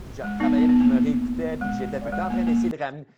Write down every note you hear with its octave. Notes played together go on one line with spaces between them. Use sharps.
G#3
B3 D#4
B3
B3
A#3
G#3
G#3
A#3
A#3